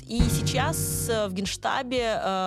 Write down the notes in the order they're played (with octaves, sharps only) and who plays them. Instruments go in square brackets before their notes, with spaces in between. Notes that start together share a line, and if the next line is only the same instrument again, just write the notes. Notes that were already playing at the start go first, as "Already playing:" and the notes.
[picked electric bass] G1 D3 F3 [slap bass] F#2 D#3 [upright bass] B3